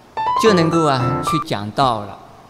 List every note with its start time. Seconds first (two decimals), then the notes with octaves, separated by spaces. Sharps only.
0.17 A5
0.26 B5
0.36 C6
0.45 G2 F3 D6
0.73 E6
1.00 F2 D3 F3 E6
1.27 D6